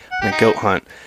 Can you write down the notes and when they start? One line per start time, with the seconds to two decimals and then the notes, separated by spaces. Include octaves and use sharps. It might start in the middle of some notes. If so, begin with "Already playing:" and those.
0.11 F#5
0.21 G4
0.31 D#4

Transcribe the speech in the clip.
I'm gonna goat hunt.